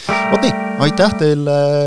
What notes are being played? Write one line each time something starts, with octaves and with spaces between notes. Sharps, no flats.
G3 A3 G4 A#4